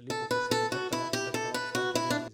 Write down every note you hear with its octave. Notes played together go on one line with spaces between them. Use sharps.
A4
B4
A4
F#4
E4
G4
A4
B4
F#4
E4
D4